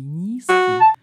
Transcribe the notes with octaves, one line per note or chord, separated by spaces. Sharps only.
F#4
A5